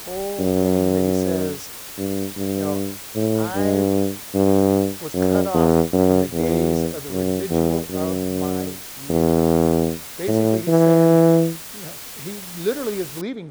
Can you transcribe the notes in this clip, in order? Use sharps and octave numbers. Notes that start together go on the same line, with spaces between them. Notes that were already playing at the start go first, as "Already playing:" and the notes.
F#2
G2
G2
A2
G2
G2
F#2
E2
F#2
E2
F#2
E2
F#2
E2
A2
E3